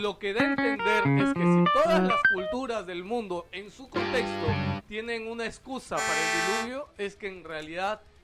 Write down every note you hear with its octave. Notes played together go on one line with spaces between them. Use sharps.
C#4
C#4
A#4
C#3
C#4
F3
D5
F#3
D5
G6
D#5
G2 F4 G4 G#4
F#2 C#3 A5
A3 G4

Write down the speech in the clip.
lo que da a entender es que si todas las culturas del mundo en su contexto tienen una excusa para el diluvio, es que en realidad